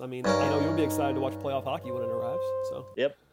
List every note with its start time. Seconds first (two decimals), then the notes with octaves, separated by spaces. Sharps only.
0.25 G2 C#4 D#4 A#4
1.85 C5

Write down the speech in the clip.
I mean, yeah. I know you'll be excited to watch playoff hockey when it arrives. So yep,